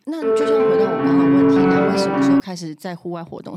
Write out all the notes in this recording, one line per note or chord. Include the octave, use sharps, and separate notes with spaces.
A3
A3
C4
A3
C#3
C#3
A3
F#3
G3
G3
C#3